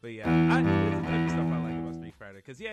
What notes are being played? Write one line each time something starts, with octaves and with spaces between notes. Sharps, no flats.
E2
G2
E2
E2